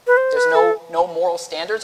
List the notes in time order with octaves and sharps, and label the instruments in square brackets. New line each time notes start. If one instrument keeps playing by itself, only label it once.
[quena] B4
C5
B4
A4